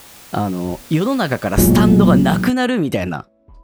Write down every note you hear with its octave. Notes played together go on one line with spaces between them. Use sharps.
B1 A#2 F#3 G#3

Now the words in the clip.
あの、世の中からスタンドがなくなるみたいな